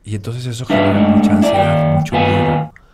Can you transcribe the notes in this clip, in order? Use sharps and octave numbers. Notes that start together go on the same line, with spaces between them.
G3 D4 D#4 B4 E5 F5
G#3 A3 D4 D#4
E4 D5
D#2 B2 D5 G5
D#2 B2 F4 B4 F5 G#5